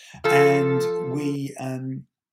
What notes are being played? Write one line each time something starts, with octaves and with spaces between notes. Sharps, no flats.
F3 A4